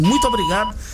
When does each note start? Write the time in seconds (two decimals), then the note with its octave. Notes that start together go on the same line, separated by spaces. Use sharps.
0.04 B5